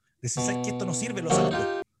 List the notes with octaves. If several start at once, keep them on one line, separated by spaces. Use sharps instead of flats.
B2
C3 D#3 F#3 A#3 D4 F#4
D#4 F4 G4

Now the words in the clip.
Decir, ¿sabes que esto no sirve? Lo salto.